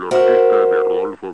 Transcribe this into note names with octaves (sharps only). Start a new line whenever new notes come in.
F#4 A#4 C5 E5 F#5